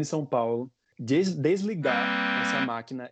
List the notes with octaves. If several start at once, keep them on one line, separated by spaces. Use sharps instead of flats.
G3 A#3 C4 B4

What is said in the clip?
em São Paulo, des desligar essa máquina